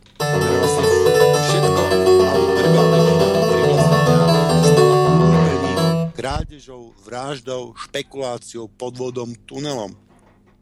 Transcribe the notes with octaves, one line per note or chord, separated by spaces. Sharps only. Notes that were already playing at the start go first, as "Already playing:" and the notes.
D3 A4
F#2
A4
F#2
D3 B4
F#2
A4
F#2
D3 B4
A4
D3 B4
D3 A4
D3 G4
F#2 F#4
F#2 D4
F#2 E4
F#2 F#4
F#2 A3
F#2 G3
F#2
G3
E3
F#2 A3
E3
A3
F#2
E3 G3
E3
A3
F#2
D3
E2 A3
D3 A3
E2 B3
E2
E4
D3
E2 G4
D3 A4
D3 F#4
D3
E2
E2
F#2
F#2
F#2
E3 E4